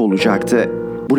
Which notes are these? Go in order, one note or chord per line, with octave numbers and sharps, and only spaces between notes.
A#4
B1 A#2 F3 B4
A#4